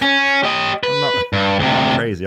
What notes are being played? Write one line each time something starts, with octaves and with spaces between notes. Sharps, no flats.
C#4
G4 D#5
B4
G2
D2 C3